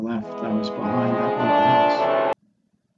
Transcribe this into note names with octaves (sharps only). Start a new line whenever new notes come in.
E3 G#3 B3
A2 F3 G#3 C4
A#2 F3 A3 D4
D2 C3 E3 A3 C#4